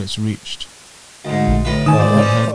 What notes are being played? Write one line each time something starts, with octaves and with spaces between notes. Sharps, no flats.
D2 G#2 G#3
A#1
D2 A2 B4
D#3 G#5 A5 D#6
C#2 C5 D5
E3 C#4